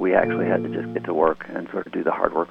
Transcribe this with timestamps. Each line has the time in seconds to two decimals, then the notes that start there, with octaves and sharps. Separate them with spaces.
0.23 A#2 F3 A4 D7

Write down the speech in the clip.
We actually had to just get to work and sort of do the hard work